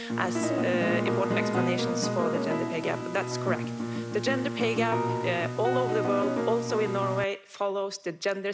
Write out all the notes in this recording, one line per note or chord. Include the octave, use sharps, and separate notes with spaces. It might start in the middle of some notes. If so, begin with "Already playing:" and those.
Already playing: A#3
A#2
A#2
E4
A#2 D#4
C#4
A#2 B3
A#2
G#3
A#2
B2 A#3
B2
G#3
B2
B2 B3
B2
A#3
B2
B2 G#3
B2 A#3
B2 C#4
B2 E4
B2
B2
B2
B2
B2
A#2
A#2
A#2
A#2
A#2
A#2
A#2
A#2
A#2
B2 A#4
B2
B2
B2
B2
F#4
B2
B2 D#4
B2 B3
B2 C#4
B2 A#3
B2
B2
B2
B2